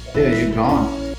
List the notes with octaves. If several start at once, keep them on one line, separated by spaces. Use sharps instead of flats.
E3
A4
C#4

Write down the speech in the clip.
yeah, you're gone.